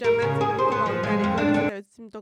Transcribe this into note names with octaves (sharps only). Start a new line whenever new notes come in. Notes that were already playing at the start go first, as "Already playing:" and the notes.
A#4
C#3
G#4
C5
B3
F3
G#3
F2
D4
D3